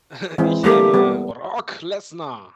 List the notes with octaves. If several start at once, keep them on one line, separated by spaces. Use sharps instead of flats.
E3 G#3 C4
G3 A3 A#3 G4
G3 B3